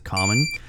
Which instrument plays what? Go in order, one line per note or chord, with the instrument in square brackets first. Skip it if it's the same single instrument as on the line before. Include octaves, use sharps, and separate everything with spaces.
[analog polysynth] D7